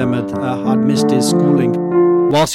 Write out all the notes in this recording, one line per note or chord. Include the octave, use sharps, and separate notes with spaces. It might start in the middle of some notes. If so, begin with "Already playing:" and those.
G2
G2
A3
D3
F3
F3
F4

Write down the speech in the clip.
Ahmad uh, had missed his schooling whilst